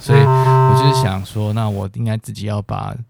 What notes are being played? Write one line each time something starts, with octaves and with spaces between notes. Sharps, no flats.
C#3
C3
C3